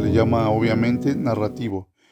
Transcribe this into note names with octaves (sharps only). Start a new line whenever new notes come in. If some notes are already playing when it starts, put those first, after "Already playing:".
Already playing: F#1 F2 C3
C#3
F#3 B3